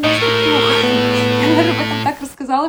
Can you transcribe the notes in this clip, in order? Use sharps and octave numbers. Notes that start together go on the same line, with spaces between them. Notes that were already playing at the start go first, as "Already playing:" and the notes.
A2 D#4
A#4
B3